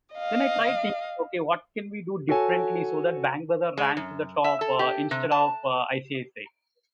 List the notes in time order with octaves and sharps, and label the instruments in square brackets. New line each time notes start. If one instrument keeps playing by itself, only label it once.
[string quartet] D#5 F5
[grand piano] F#4 A4 C#5 G#5
[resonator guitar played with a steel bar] G#3
F#2
E5
A4
G4
C3
A5